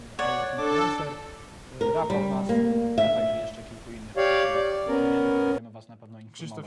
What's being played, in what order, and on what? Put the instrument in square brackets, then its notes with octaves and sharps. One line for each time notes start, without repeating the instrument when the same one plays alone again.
[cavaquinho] C#5 [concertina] D5 F#5
[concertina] D4 D6 [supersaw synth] A4
[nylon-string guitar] A#4
G3
A#3
E5
[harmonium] G4 C#5 D5 F5
D5
B3 C#4 A#4